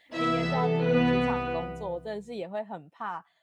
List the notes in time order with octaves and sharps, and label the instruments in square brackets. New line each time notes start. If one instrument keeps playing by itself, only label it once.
[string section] C2 C3 E3 B3 E4 E5
A4
B3 B4